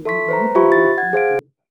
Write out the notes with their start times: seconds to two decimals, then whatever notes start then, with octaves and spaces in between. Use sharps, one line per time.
0.05 A4 E5 C6 C#6 B6
0.29 B4 C5 A#5
0.55 F4 G4 C5 E5 B5 C#6
0.72 A6
0.98 F#5 G#6
1.13 G#4 C5 F5 D7